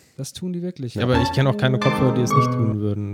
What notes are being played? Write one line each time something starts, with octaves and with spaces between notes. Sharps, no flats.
E2 C#4 A5
G#3
D#3 C4 C5 A5 C6 D6
B2 G#4 C#6